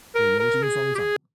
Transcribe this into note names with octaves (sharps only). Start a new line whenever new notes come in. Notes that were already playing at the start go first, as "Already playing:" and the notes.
A#4
A#4
G#4
G4
G#4